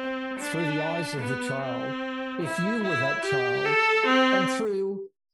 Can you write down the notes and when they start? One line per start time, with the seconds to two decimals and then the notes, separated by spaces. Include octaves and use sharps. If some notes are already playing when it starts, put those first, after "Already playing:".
Already playing: C4
0.39 D4
1.20 B3
1.62 C4
2.43 E4
2.84 E4
3.25 G4
3.65 A4
4.06 C4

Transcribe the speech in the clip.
through the eyes of the child. If you were that child and through